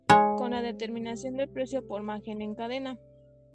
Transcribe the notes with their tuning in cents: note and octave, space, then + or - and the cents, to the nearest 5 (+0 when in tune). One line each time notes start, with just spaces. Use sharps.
G#3 +5 C#5 +0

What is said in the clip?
Con la determinación del precio por margen en cadena,